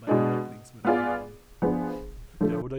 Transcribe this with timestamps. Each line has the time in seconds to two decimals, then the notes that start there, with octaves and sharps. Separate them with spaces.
0.07 B2 G#3 D4
0.85 B3 F4 G#4 D5
1.62 F3 B3 D4 G#4 C5
2.41 D3 F3 A3